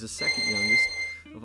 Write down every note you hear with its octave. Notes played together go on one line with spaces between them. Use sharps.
C7